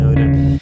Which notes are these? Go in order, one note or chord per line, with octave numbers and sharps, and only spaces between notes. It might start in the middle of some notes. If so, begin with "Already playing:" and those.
Already playing: F1 D#2 C#3
C#4